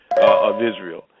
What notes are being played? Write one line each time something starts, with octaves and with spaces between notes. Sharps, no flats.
F5
C#5
D5
B5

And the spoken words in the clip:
uh, of Israel.